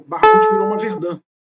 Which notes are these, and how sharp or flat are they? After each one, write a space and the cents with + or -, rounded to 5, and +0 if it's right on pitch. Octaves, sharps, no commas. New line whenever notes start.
A4 -25